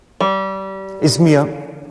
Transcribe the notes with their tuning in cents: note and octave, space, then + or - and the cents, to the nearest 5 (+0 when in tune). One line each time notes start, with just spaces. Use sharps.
G3 -25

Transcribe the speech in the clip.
Ist mir,